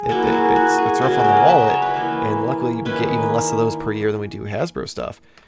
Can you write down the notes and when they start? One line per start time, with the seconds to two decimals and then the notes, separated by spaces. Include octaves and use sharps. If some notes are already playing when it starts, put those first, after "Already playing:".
Already playing: G#4
0.09 F#3 A#3 E4 F#4
0.27 F#4
0.32 G#4
0.56 F#4
0.78 G#4
1.02 C#3 F#3 A#3 F#4
1.13 G#4
1.24 A#4
1.37 B4
1.49 E5
1.58 D#5
1.71 C#5
1.82 B4
1.94 E3 A#3 E4
2.85 D#3 A#3 C#4 E4 B4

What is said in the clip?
it, it's it's rough on the wallet. And luckily, we get even less of those per year than we do Hasbro stuff.